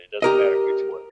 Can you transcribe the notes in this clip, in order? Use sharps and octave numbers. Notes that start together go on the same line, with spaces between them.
G4 A#4 D#5